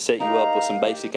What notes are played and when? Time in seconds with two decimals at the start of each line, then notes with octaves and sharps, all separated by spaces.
0.20 D#4 G4 A#4 F5 A#5
0.86 G4